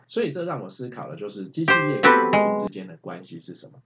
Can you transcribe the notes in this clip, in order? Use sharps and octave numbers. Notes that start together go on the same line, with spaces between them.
G4 C5
B3 C4 F#4 G4 A4 B4
G#3